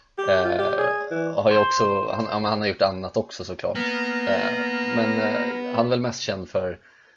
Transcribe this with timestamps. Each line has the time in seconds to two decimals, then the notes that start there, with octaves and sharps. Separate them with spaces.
0.18 G4
0.45 F4
0.59 G4
0.79 G#4
1.11 E3
1.51 C5
3.75 A#3 B3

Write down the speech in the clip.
eh, har ju också, han, han har gjort annat också såklart. Eh, men eh, han är väl mest känd för